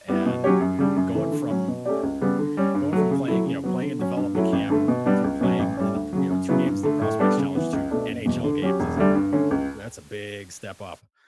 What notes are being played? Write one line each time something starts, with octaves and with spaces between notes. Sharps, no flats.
G3 B3 E4
B2
F#3 C#4 G4 C#5
F#2
C#3 G3 D4
F#2
E3 A3
D3
F#3 C#4
B2
A3 C#4 G4 D5
C#2
C#3 G3 B3
D3
G3 C#4
G2
F#3 A3
C#3
F#3 A3 E4
C#3
F#3 B3
D3
F#3 C#4
G2
F#3 A3 C#4 E4
A1
G2 D3 A3
B2
G3 B3 D4
C#2
B2 F#3 C#4
A1
A2 G3 C#4
D2
C#3 F#3
F#2
C#3 F#3 B3 E4
G2
D3 A3
A2
G3 B3 D4 A4
C#3
E3 B3
C#2
B2 A3 D4
F#1
E2 B2
D3
F#3 C#4 G4
E1
D2 D3 G3 D4
G2
D3 A3 C#4
C#2